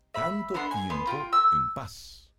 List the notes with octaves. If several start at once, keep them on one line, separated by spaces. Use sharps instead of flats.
E5 B5
B3 D4 F#5 C6
G#5
B3 C6
F4 G5
E6